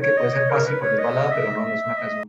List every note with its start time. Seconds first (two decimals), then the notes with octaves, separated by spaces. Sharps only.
0.01 C#5
0.18 D#5
0.34 C#5
0.50 A#4
0.67 B4
0.82 C#5
0.99 D#5
1.31 E5
1.97 D#5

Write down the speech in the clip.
que puede ser fácil porque es balada, pero no, no es una canción